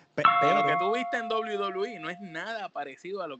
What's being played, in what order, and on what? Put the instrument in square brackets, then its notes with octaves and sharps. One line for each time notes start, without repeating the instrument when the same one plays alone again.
[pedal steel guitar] F5 C#6 E6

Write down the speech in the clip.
pe- De pero, lo que tú viste en WWE no es nada parecido a lo